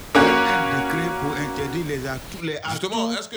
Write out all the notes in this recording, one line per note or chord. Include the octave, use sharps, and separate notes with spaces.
A#3 C#4 F#4